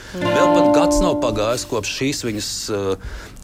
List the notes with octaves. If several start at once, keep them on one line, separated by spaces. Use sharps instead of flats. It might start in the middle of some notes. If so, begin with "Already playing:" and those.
D4 F4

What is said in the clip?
Mm. Vēl pat gads nav pagājis kopš šīs viņas uh,